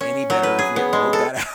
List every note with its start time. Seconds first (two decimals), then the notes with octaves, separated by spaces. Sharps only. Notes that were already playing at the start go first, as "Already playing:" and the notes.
0.01 C#4
0.30 F#3
0.43 B4
0.59 G#4
0.76 B3
0.93 G#3
1.13 A4